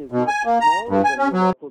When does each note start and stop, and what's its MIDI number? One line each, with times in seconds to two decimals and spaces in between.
0.12 0.23 47
0.28 0.42 80
0.45 0.58 58
0.61 0.79 82
0.89 1.02 43
1.04 1.14 80
1.18 1.28 61
1.33 1.50 54